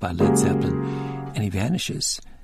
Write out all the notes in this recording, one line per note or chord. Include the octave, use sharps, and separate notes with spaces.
C#3 F#3 G#3 A#3 G4 G#4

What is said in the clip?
by Led Zeppelin, and he vanishes,